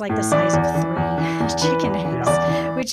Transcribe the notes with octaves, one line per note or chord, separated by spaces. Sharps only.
A2
E3 D5
E2
E3
E2
E3
E2
E3 B4
E2
E3
E2 D5
E3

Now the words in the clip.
like the size of three chicken eggs, yep. which